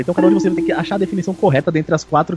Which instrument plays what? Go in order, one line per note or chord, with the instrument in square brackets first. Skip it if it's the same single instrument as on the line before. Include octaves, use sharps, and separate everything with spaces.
[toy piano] D#4 E4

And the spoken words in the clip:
Então cada um de vocês vai ter que achar a definição correta dentre as quatro